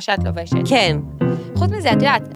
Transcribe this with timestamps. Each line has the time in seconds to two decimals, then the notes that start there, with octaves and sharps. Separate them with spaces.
0.18 F2
0.52 C3 F3
0.86 D2
1.21 C3 F3 B3
1.55 G2
1.91 D3 G#3 C4 D#4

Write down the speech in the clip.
שאת לובשת. כן. חוץ מזה, את יודעת,